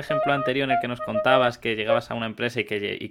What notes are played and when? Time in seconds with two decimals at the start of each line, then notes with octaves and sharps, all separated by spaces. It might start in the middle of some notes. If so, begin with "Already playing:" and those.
0.09 D#5
0.23 F5
0.37 D#5
0.70 F5
0.99 D#5
1.14 D#5
1.29 D#5
1.89 C#5